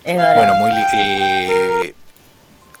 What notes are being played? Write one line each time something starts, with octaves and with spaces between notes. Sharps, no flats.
F5
G5
G5
A#4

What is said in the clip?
es dorado. Bueno, muy... li- eh,